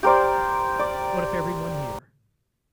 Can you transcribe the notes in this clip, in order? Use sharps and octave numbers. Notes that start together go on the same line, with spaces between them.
G4 A#4 C5 D5
D5